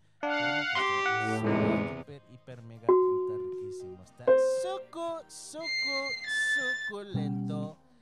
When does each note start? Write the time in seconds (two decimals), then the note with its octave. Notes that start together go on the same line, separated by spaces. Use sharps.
0.23 D4 F5 F#5
0.75 G4 C6
1.06 A2 F#5
1.44 E2 G#2 C3 G#3
2.89 F#4
4.27 C5
5.62 C7
6.26 A6
7.14 B2 G3 C#4